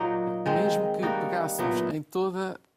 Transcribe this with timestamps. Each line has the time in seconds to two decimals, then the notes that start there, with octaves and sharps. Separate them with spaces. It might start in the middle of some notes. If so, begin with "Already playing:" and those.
Already playing: A#2 F#3 A#3 D#4
0.46 D#3 G#3 C4
1.02 G3 A#3 D#4 F#4
1.59 A#2 F#3 B3 E4